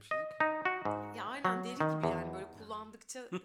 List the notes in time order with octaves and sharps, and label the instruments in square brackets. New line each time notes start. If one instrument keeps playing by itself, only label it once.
[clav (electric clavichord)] D#5
D#4
F#4
G#2
F#3
D#3
E2